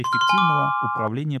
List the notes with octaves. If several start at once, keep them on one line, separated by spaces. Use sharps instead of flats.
C6
F6
C6
G#5
D6